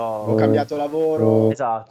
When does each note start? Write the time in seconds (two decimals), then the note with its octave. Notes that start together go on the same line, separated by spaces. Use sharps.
0.24 A2
1.18 A2